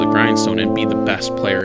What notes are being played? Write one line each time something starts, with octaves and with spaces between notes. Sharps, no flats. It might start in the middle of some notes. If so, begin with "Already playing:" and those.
Already playing: A2 D4
C4
A#2 C4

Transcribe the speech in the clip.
the grindstone and be the best player